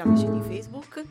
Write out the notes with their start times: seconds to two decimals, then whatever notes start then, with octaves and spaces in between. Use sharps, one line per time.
0.05 A2 A3
0.16 G#3
0.27 A3